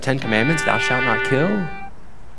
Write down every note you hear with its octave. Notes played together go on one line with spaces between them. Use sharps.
D4 G4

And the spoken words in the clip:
Ten Commandments, thou shalt not kill.